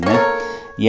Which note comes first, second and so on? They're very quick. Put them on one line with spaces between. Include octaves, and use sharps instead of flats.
A#3 C#5 A4 A#4